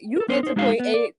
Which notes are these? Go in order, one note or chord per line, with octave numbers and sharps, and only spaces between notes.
A4 A#4
B3 D4 A#4 C5
D#4 C5
G#3 D#4 F#4 G#4 F5
B3
D5